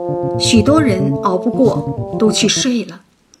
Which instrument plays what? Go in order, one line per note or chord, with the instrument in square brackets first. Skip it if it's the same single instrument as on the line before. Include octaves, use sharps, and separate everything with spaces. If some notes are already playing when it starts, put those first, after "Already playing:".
Already playing: [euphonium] F3
[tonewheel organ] D3
C#3
A#2
A#2
G2
[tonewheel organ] A2 [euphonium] A3
[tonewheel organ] A#2
A#2
C#3
[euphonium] A3
[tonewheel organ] F3 [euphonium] A#3
[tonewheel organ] C#3
D3
C#3
[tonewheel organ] A#2 [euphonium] G3
[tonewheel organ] F3
F3
E3
E3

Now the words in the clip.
许多人熬不过，都去睡了。